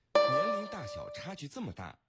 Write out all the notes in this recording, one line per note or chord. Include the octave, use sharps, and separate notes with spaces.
D5